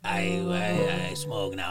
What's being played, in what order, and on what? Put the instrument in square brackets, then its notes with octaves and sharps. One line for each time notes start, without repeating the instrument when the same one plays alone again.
[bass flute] F3
[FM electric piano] D3 B4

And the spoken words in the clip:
I, I, I smoke now,